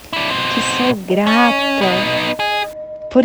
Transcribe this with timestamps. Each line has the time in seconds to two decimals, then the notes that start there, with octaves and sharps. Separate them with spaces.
0.13 D4 E4
0.30 B2 C4
1.27 C#4
1.81 B3 D#4
2.40 G#4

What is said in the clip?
que sou grata por